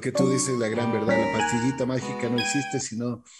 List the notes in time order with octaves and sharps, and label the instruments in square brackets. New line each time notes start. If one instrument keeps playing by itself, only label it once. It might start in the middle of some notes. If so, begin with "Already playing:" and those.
[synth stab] F#3 D4 [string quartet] C#6
[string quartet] A2 D#3 G3
[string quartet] D#2 A#4 [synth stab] G3 C#4 B6
[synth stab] G#5 F#6
[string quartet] G#3 B3 F#4
[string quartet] G5 [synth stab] G#6 D#7